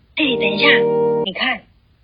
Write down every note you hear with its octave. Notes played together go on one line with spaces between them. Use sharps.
G2 D#3 G3 A#3 A#4